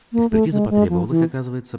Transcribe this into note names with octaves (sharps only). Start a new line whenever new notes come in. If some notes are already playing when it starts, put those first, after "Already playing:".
A#3
A3
G#3
G#3
F3
E3